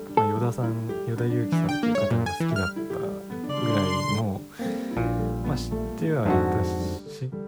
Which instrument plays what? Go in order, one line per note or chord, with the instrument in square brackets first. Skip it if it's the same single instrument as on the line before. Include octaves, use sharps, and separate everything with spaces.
[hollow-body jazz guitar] A4
[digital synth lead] E3
G5
A#3
C#5
A#2
G#5
E3
F6
[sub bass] C#3 [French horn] D4 [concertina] D5 [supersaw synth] C6
[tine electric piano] A#3 C4
[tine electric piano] A#1 [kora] A#2
[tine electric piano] F2 [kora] G#2 D3 F#4